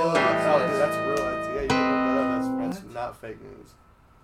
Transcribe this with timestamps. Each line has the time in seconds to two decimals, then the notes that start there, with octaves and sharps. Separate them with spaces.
0.15 A2 E3 G3 D#5
1.70 C4 B4 D#5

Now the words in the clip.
Oh, so oh, that's- dude, that's real. That's yeah, you can look that up. That's that's not fake news.